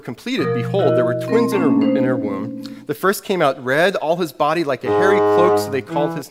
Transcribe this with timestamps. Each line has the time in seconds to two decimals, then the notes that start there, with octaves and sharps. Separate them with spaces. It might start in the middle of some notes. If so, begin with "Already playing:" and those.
0.39 B2 F3 A#4
0.79 E4 F#4 A#4 D#5
1.28 C4 A#4
1.52 A3 A#3 C#4 D4
1.81 D#4 B4 C5
4.85 G#2
5.90 E3